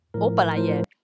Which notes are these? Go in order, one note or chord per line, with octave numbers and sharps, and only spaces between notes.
A2 F3 A#4
A#4
A2 F3 C5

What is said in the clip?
我本来也